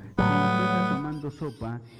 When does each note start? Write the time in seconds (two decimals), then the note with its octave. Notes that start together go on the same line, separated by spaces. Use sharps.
0.18 A2 F#3 G3 B3